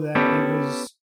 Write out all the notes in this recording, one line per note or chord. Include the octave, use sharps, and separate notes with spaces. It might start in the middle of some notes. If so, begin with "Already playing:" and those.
B3 C#4 E4 G4 A4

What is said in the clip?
that it was